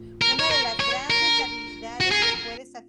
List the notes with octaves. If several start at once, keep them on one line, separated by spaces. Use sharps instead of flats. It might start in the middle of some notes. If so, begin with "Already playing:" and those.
A#4
C#5
A#4
C#5
A#4
F#4
G#4
A#4